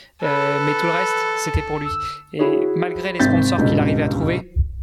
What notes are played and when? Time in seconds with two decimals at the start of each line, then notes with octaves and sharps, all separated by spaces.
0.24 A4 B4
1.85 E6
2.39 E4 F#4 G#4 C#5
3.19 G#1 C3 C4 G6 A6 B6
3.57 D#1 C#2 G#2 B2 D3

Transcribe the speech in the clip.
euh, mais tout le reste, c'était pour lui. Et malgré les sponsors qu'il arrivait à trouver,